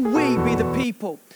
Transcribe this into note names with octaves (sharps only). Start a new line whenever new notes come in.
G#4
B2 F#4 A4
E2
E2